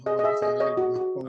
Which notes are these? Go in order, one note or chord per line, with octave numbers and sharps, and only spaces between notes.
G#4 D#5
D#5
G#4 E5
G#4 D#5
C#5 D#5
F#4
F#4